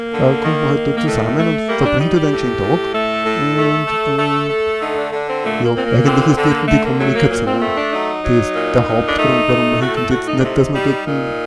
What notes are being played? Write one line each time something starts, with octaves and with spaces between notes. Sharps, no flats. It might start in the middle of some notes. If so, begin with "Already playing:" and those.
Already playing: A#3
D3
D#3
D#3
A#3
A2 A3
A3
G3 A#3
C4
D4
G3 D#4
G4
A2
A2
A3 A4
A2
A3
A3
A3 A4
A3
D3 D#4
D4
D3 D4
C4
A#2 A3
A#3
A#2 C4
A#3
D3 C4
C4
D3
A#3
D3 A3
A#3
F#3 A3
A#3
A#2 A#3
C4
A3 C4
D4
F#3 D#4
F#3
A#2
A#2
D4
A3 D#4
A3
A2 F#4
A4
A2 F#4
D#4
D4
C3 D#4
G3
A#2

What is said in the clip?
äh, kommt man halt dort zusammen und verbringt halt einen schönen Tag und, und ja, eigentlich ist dort die Kommunikation das der Hauptgrund, warum man hinkommt. Jetzt nicht, dass man dort